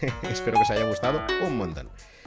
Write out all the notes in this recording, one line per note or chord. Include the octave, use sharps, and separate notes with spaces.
A#2
F#3
G#5
D5
A2
F#4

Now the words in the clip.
espero que os haya gustado un montón.